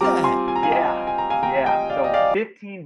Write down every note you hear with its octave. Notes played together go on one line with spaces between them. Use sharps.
G3 C4 F4 A#5 D6
G#5 C6
G#5
A#5
F5 G#5
D#5 G5
G#5
A#5
F5 G#5
G5 A#5
D#5 G5
D5 F5
D#5
D5 F5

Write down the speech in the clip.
that. Yeah. Yeah. So 15